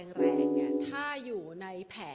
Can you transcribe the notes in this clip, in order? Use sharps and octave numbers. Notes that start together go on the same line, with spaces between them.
C#4 D4 F#4 G#4 B4